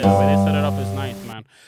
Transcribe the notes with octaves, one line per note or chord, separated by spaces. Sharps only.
G2